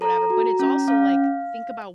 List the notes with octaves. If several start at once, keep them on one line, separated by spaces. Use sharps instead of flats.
A4 A#5
F#4
C#4
C#4 F5